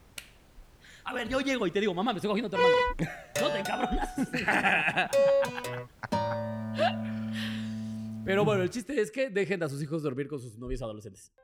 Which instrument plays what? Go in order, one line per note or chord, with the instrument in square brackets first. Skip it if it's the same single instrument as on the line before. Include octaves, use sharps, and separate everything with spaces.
[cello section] B4
[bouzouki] D3 D4
F#5
C#4
B3
B2
[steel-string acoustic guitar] A2 D5 A#5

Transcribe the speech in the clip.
A ver, yo llego y te digo, mamá, me estoy cogiendo a tu hermano. No te encabronas. Pero bueno, el chiste es que dejen a sus hijos dormir con sus novios adolescentes.